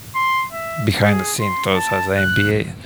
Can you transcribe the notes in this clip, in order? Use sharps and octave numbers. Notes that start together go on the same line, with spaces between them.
C6
E5
G#4
C6
A5
F#6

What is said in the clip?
behind the scene, to za, za NBA?